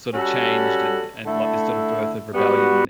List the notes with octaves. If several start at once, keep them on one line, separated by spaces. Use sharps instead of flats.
G3 C#4 F#4 A4
D3 A3 E4 A4
G3 B3 F#4